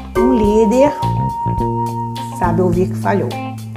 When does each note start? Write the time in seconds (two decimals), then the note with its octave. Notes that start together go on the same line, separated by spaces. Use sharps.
0.16 F#4 G#4 C#5 A#5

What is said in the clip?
um líder sabe ouvir que falhou.